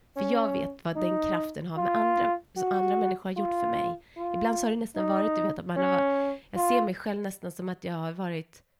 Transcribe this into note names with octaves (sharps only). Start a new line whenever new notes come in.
C#4
D#4
F4
F#4
F4
F4
D#4
C#4
F4